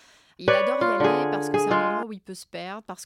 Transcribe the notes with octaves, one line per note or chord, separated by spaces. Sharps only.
B4 C#5 D5
F4
D3 G#4
G#4
G#3 F4